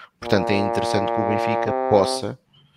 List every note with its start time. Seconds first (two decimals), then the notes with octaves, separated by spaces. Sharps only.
0.24 A#2
1.67 C3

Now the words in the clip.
Portanto, é interessante que o Benfica possa,